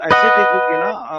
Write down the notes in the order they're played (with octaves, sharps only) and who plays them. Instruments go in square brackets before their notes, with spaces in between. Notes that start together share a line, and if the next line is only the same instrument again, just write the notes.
[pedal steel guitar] B4 D#5 F#5